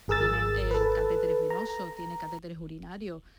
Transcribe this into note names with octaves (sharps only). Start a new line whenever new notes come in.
G#1 G#4 A#4 E6 A6
A4 B4
A#5